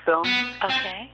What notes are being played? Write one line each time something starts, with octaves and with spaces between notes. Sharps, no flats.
B3
C4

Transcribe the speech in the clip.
film. Okay.